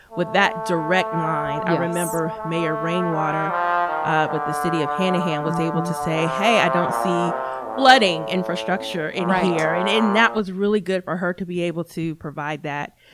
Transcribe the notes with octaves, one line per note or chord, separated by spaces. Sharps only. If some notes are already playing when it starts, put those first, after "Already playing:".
A3
A3
G3
F3
D#3
D3
C3
A#2
C3
A2
A#2
A2
A#2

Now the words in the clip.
with that direct line. I remember Mayor Rainwater uh, with the city of Hanahan was able Mm-hmm. to say, "Hey, I don't see flooding infrastructure in Right. here," and and that was really good for her to be able to provide that